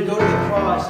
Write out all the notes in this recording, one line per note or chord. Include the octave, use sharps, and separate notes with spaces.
G1 C2 F3 A4
D#2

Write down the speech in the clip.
to go to the cross,